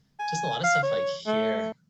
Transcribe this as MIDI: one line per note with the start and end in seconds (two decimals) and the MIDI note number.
0.19 0.56 80
0.64 0.82 77
0.83 1.14 73
1.27 1.70 57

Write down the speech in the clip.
just a lot of stuff like here.